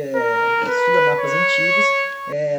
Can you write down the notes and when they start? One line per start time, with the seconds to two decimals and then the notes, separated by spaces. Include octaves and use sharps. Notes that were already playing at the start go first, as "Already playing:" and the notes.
0.15 A#4
0.67 B4
1.19 C#5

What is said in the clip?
é, estuda mapas antigos, é,